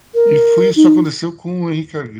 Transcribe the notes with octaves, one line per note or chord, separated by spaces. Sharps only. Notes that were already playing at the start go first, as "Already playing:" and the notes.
A#4
D#4